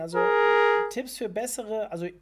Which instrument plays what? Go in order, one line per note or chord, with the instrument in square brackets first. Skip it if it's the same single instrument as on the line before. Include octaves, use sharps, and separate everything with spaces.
[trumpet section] G#4 A#4